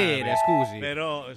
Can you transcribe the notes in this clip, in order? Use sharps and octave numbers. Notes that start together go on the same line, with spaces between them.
E5 G#5 A5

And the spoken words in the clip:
vedere, scusi. Però Eh.